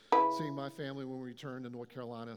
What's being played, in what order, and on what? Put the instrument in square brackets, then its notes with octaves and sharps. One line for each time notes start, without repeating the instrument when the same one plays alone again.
[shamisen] C#3 E4 B4